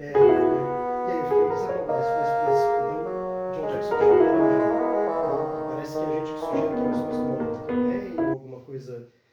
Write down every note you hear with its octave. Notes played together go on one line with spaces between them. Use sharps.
B3 G#4
F#4
E4
F#4
G#4
B4
A#4
C#5
A#3 D#5
G#4
F#3
G#3
B3 A#4
G#4
B3 F#4
A#3 E4
F#3
G#3
G#3
A#3
B3
G#3
E3
D#3
C#3
D#3
D#3
E3
D#3 C#4
B3
B3
A#3
B3
A#3
B3
E4